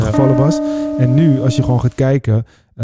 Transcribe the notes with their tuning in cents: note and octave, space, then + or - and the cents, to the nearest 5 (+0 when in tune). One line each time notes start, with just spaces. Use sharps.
D4 +0 D#5 +0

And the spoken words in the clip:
gevallen was. En nu, als je gewoon gaat kijken,